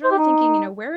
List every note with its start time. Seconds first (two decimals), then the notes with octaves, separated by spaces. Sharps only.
0.04 C5
0.11 G4
0.18 D#4